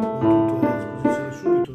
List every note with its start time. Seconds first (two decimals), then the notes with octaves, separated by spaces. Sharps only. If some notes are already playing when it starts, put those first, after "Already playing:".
Already playing: A3
0.21 A2
0.62 D4
1.05 D4
1.45 F4